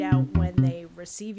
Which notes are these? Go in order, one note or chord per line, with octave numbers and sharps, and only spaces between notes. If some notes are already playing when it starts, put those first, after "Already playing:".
Already playing: D4
C3
E2
C3